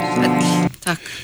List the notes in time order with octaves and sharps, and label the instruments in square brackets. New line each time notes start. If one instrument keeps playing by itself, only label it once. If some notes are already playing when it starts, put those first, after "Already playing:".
Already playing: [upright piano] B1 [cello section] D3 F3
[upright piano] B2 B3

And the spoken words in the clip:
Sæl, takk.